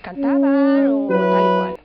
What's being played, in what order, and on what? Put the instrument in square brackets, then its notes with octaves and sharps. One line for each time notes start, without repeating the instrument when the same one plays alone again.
[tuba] C#4
[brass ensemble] F#3 E4 B4